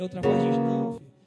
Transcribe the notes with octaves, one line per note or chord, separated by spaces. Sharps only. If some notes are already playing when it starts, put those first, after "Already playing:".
C#3 A#3 B3 F#4